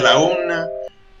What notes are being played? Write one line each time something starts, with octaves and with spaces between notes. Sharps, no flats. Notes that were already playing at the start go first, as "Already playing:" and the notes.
G4 C5 D#5 E5